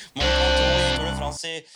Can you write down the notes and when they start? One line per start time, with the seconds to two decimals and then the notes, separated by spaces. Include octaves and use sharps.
0.21 C2 F2 D4 C5 F#6